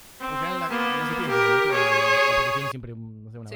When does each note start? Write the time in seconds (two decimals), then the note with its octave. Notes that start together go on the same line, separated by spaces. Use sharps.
0.21 C4
0.70 A#3 B3
1.28 G4 A#4
1.72 G#4 C#5